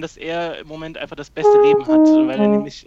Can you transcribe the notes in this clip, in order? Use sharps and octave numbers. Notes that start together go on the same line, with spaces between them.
G#4
D#4
G#3